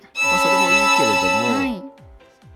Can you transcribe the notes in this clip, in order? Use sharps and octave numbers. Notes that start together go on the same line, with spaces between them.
C#4 A5 B5 E6